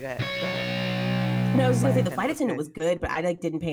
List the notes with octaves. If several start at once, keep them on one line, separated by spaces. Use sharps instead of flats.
B1 C#5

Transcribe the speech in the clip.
Go ahead. Go ahead. No, I was gonna say the flight attendant was good, but I like didn't pay